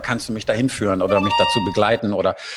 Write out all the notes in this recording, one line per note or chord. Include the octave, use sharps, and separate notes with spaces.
D5
A5
D6
A#5